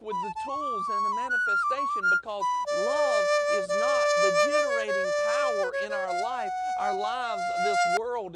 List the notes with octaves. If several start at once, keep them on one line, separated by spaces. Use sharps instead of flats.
B5
A5
A5
C#6
D6
C#6
B5
F#6
F6
D6
C#6
D6
F6
B5
D5
D5
C#5
C#5
D5
B4
C#5
C#5
F5
F#5
F5